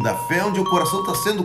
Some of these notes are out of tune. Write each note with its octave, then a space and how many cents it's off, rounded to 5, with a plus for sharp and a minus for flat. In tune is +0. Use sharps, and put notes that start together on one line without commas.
A#5 +35
C#6 +15